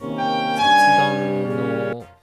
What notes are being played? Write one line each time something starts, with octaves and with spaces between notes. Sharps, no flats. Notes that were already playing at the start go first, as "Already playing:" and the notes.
Already playing: C3 D#3 A#3 C#4
G5
G2 G3 C#4 G#5
C#3 G3 C#4